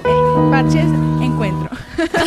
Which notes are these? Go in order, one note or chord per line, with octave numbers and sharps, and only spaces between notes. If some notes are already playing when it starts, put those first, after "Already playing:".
D#2 B4
D#3 A#3 D#4
D#2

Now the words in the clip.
Eh, parches, encuentro.